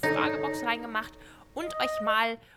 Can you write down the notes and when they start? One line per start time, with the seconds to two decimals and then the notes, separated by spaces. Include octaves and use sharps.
0.03 D#4 A4 C#5
1.62 D#5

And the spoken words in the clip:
Fragebox reingemacht und euch mal